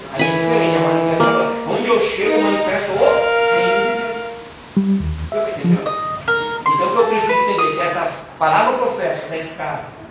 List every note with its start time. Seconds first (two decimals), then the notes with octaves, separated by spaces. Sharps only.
0.19 E3 G#5 B5
1.20 A#3 D5
2.23 D#4
2.97 A#4 F5
4.77 G3
5.00 D#2
5.32 E5
5.64 F3
5.86 D#5
6.28 A#4
6.66 C6
6.99 A4
7.29 B4
7.58 D#6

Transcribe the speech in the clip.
Aí é diferente, é manifesta agora. Onde eu chego, eu manifesto o reino de Deus. Deu para entender não? Então o que eu preciso entender? Que essa palavra profética da escada,